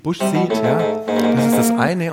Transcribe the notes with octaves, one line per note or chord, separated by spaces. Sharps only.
C3 G3
B2
A2 A3
G#2
G#2
G#2 A#3
G2
G#2
G#2
G#2